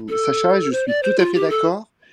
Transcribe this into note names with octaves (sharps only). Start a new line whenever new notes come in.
A4
C5
D5
C5
F4
G4
A4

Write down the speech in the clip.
Sacha, et je suis tout à fait d'accord.